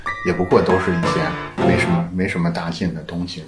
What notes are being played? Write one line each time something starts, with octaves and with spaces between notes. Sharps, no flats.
D6 A#6 B6
F#1
F#2 G#6
A#1 D3 B4 D6
F2 C3 F3 F#3 A3 F4